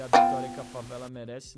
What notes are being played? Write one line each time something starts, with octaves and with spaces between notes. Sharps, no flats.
B3 C4 F4